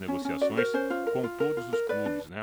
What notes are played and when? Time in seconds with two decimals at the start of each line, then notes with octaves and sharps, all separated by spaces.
0.08 C#4
0.25 C#4
0.41 F#4 D5
0.57 A#4 C5
0.74 C#4 C5
0.90 F4
1.07 A#4
1.24 F4
1.40 A#4
1.57 F4
1.73 A#4
1.89 B4 D5
2.06 D4